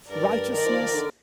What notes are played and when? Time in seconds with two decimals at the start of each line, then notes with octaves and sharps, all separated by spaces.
0.10 G2 A#4 D5
0.51 D#3 A#4 D5
0.66 F3
0.79 D#3
0.94 D3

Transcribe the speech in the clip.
righteousness